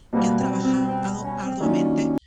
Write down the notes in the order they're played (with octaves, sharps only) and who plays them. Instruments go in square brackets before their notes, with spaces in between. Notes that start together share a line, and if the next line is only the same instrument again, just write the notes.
[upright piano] B2 G3 B3 [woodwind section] A#3
[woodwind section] C4
C4
C4
C#4
C4
[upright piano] D#3 F#3 A#3 D4 F4 [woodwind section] C#4